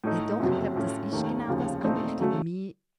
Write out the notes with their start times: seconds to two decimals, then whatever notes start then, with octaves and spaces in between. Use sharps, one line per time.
0.04 A2 A3 D#4
0.40 F#1 F2 C3 F#3
0.76 A2 A3 C#4 F4
1.11 F1 D#2 D#3 A3
1.48 F1 D#2 C#3 F3
1.84 A#2 A3 C4 D#4
2.20 C#3 F#3 A3